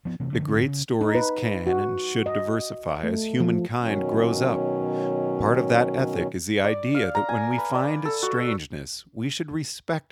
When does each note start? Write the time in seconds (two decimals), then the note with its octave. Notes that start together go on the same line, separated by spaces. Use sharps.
0.05 F3 B3
0.20 C3 E3 A3
0.33 D3 F3 A3
0.48 G#2 D3 C#4
0.67 C#3
1.01 D#4
1.15 B4
1.67 F#4
2.26 D#5
3.03 A3
3.40 F3
3.79 B2 D#3 F#3 C#4
6.64 D5
6.95 F5
7.15 A#5
7.29 G#5
7.58 B4
7.75 D5
8.05 A4
8.23 F#4